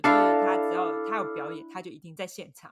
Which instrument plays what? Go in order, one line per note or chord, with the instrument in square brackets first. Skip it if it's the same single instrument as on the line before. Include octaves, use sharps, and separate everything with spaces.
[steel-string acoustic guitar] D4 E4 A#5 [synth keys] A4 D5 F5